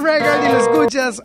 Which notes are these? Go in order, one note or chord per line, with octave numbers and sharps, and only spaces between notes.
B2 A#3
B3
A#3
B2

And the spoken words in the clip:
Record y lo escuchas,